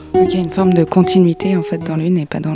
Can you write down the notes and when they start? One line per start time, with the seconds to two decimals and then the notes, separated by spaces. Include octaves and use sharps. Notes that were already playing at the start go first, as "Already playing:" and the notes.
Already playing: D#2 D#3
0.14 F#4
0.25 F4
0.59 G4
0.64 F#4
1.03 F#4
1.42 G#4
1.81 E3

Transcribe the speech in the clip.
Donc il y a une forme de continuité en fait dans l'une et pas dans